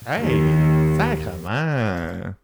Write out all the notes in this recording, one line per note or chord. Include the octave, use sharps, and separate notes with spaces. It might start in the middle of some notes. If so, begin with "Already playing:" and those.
D#2